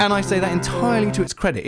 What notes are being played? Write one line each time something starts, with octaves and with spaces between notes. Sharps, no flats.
C2
F3
C2
C2
F3 C5
C2
C3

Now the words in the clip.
And I say that entirely to its credit.